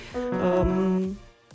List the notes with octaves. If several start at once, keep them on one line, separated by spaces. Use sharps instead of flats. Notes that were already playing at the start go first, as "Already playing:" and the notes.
B3
F#3
E4
F#3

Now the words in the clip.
Ähm,